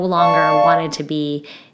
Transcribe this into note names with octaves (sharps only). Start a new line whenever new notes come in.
D5 F5 A5 C#6